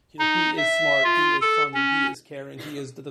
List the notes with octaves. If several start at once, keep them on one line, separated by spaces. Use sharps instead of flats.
D#4
E5
F4
A4
C#4